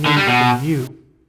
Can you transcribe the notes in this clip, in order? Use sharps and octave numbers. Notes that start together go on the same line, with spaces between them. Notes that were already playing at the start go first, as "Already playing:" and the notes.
D3
G3
B2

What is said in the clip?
need for you,